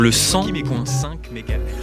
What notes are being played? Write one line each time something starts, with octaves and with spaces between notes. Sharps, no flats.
G1
F#4
C3
C3 C#5 G5 D6